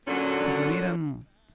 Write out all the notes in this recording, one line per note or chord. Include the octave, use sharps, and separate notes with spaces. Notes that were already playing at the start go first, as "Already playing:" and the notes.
A#2 D3 F#3 C#4 D4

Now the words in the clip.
de que hubieran